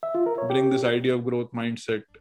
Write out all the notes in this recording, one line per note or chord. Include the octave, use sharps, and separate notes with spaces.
E5
F4
A#4
C#5
G4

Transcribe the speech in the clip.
bring this idea of growth mindset